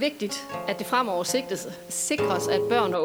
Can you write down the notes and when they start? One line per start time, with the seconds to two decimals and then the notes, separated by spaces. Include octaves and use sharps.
0.29 C#4
0.49 F3 A3 C#5
1.28 F3
2.18 E2 A2 G3 G#3 C#4 A5